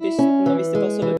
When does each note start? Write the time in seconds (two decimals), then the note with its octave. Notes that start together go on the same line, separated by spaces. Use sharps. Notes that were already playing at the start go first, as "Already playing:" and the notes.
Already playing: E4
0.19 C#4
0.46 E3
0.75 G#3
1.02 E3